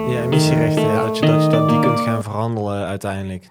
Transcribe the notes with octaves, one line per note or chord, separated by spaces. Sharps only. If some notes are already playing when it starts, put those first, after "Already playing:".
Already playing: A3
D#3
A3
D#3 D#5
D5
A#3
D5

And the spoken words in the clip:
bedoel Ja, emissierechten. ja, Dat, je, dat je dat, die kunt gaan verhandelen uiteindelijk.